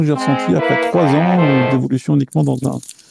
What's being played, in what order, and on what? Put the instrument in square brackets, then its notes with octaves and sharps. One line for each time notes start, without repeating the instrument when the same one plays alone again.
[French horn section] G#3 C4
A#3 E4 B4
F2
E2 G#2 D#3 F3 A3 C5